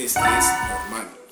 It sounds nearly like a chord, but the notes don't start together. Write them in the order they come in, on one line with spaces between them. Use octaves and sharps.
F#5 A#5 E6 A6 B5